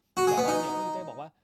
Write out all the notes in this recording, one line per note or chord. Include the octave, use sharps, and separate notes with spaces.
F#4
G#4
B3
D#4